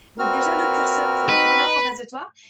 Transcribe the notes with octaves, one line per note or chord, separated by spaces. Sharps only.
A#2 C4 F#4 A#4 B4 F6
D#4 B4